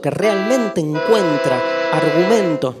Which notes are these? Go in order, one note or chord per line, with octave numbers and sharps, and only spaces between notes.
E4 G4
C4 E4 B4